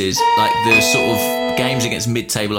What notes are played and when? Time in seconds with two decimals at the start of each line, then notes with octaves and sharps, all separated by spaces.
0.16 A#4 A#5
0.71 B3 A4 E5 D#7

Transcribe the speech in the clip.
is like the sort of games against mid-table